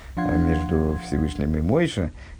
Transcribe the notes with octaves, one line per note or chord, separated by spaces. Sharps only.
F3 D4 F5 F#5 C6 G#6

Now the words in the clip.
э, между Всевышним и Мойше,